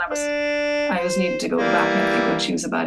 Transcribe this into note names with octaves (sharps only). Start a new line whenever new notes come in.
D4
C5
E3 G3 A#3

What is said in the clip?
I was, I was needing to go back, I think, when she was about